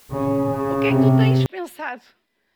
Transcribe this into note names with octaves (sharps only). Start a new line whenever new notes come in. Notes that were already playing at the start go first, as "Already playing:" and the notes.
C#3
C#3
C3